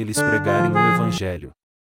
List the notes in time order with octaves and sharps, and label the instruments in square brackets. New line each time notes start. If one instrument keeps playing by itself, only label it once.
[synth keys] D3 [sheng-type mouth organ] D4
[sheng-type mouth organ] F4
[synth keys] F3
[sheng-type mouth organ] G#4